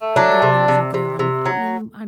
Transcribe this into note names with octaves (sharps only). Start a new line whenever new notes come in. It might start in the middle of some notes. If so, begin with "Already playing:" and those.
Already playing: A3
F#3 D4
C3
C3
C3
C3
F#3